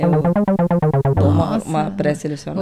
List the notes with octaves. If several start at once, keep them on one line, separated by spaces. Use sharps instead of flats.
F3
D#3
F3
G#3
G3
F3
F3
D#3
C#3
C#3
G2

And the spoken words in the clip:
Eu dou uma, Nossa. uma pré-selecionada.